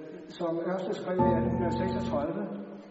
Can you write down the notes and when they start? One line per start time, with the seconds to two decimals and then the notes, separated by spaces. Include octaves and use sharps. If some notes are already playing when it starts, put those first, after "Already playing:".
1.18 F1 A#1 A#3 C#5 A5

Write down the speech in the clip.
som Ørsted skrev i 1836,